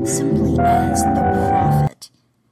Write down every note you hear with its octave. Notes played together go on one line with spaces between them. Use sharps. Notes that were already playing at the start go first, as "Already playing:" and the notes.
Already playing: A2 C3
E3
E1
E2
F5
E3 F#5
A1
G5
A1
F#5
G2
G3 G5
D2